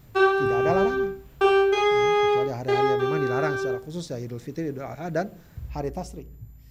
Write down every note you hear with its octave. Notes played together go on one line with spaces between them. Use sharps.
G4
G4
G#4
G#4
G4